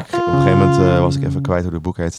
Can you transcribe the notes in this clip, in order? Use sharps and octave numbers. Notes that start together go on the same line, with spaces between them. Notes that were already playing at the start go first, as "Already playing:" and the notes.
F4
C#3